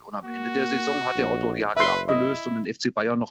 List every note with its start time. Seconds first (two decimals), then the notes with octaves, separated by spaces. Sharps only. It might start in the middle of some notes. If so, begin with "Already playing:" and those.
0.25 A#3 F#4
1.16 A#1
1.77 F#1 B4 E5 C6
2.09 E4 D#5